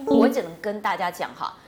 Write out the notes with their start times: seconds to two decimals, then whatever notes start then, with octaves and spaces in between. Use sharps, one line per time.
0.07 A4
0.11 C#4
0.14 A#3